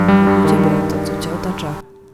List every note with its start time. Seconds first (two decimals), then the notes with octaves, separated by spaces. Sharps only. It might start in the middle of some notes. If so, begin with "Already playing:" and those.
Already playing: G2
0.08 G3
0.27 G2
0.45 D#3
0.63 G2
0.82 G3